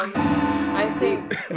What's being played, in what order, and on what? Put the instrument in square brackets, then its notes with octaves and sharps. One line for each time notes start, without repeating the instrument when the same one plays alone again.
[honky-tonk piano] A1 E2 G#2 D3 C#4 A5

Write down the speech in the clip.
um, I think